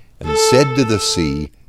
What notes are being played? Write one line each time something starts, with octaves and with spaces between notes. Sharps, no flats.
A4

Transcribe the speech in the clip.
and said to the sea,